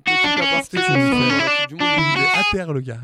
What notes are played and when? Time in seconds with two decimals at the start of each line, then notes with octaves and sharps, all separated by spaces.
0.08 F#4
0.24 D4
0.37 D4
0.42 C#4
0.77 F#4
0.95 C#4
1.12 B3
1.29 C#4
1.39 E4
1.47 D4
1.81 D4
1.98 E4
2.16 F#4
2.34 G#4